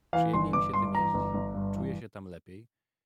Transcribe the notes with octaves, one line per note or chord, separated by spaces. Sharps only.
E3 F5
G1 C6
G1 D6
G2 C6
E3 A#5
G1
G1
G2
E3